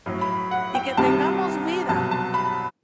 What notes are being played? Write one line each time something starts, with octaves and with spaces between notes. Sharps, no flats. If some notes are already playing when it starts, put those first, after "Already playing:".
A2 F#3
B5
F#5
G5
C2 C3 D#3 G3 A5
C2 B2 F#3 A5
A5
B5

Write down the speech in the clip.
y que tengamos vida,